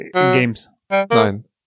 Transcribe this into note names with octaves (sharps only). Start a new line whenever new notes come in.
F#3
G3
A#3